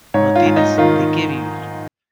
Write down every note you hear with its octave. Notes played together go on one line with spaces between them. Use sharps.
G#2 C#5
F4
G#2
D#4
D#3 F4